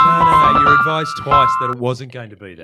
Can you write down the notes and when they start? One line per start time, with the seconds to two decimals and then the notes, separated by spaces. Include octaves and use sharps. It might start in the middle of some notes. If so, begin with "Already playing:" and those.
Already playing: C6 E6
0.21 B5
0.32 C6
0.44 D6
0.55 E6
0.66 D6 F6
1.31 C6 E6